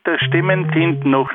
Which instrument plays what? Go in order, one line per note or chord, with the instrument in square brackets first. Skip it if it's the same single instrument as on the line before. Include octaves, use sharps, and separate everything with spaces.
[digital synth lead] C3
C#3
D3
D#3
D#3
C#3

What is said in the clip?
der Stimmen sind noch